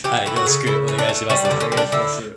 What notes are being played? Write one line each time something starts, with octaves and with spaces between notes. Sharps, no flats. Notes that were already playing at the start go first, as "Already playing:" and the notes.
E3 G4
A3 E4
F#4
C#3
C#3 E4
E3
D4
A3
G3 C#4
D4
D3
C#4
G3
D4
D3 E4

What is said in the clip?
はい、よろしくお願いします。お願いします。